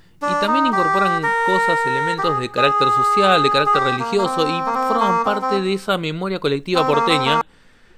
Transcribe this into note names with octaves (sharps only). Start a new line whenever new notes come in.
D4
D#4
G4
A#4
G4
G#4
G#4
G#4
G4
A#3
A#3
C4
A#3
C4
A#3
C4
C4
C4
A#3
C4
A#3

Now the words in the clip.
Y también incorporan cosas, elementos de carácter social, de carácter religioso y forman parte de esa memoria colectiva porteña